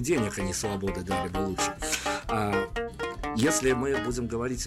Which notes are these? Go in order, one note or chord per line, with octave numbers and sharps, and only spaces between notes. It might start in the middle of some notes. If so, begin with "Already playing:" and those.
G#3 D4
F3
G#3 C4
F3
G#3 C4
D#3
G3 D4 G#4
D#3
G3 D4 G#4
A#3
F4 A#4
A#3
F4 A#4
D3
G#3 D#4 G#4
D3
G#3 D#4 G#4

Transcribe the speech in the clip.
денег, а не свободы дали бы лучше. А, если мы будем говорить